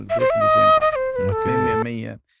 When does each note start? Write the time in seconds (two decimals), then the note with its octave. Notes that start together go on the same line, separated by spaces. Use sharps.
0.10 E5
0.20 C5
0.30 E5
0.41 D#5
0.81 D#5
0.92 D#5
0.96 C5
1.12 C5
1.16 B4
1.32 A4